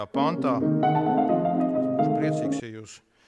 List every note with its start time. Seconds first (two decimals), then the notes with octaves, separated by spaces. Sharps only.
0.14 A#3 C#4
0.37 C3
0.60 D#3 A#3 D#4
0.83 D#3 F#5
0.95 A5
1.06 A3 C4 D#4 F#5
1.18 F5
1.29 F3 D#5
1.45 F5
1.52 C4 D#4
1.60 D#5
1.75 C3 D#5
1.98 D#3 A3 D#4 F5
2.21 D#3 D#5
2.44 C#4